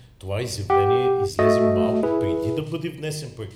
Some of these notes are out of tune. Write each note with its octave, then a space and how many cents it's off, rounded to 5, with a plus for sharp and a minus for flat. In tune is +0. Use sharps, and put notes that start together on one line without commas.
G4 +0 F#5 +0
A3 +0 F#4 +0 D#5 +0
E4 +0 G#4 +0 B4 -10